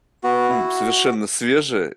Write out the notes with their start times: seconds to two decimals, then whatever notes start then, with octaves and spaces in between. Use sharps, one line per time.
0.24 B3 F#4
0.49 E4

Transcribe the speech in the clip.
совершенно свежее.